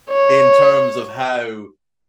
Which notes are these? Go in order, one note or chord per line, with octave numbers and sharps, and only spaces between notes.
C#5